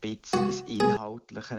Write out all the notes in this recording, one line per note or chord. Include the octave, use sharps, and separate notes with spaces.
F#4
G#4